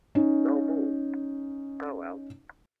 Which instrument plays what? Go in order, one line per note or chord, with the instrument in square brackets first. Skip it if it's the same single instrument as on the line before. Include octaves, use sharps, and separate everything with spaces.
[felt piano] C#4 D#4